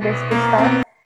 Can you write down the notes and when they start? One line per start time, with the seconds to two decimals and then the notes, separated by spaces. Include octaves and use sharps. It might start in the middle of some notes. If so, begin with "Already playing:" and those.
Already playing: C2 B2 B3
0.31 A#3
0.58 C4
0.64 B3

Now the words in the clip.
vez costar.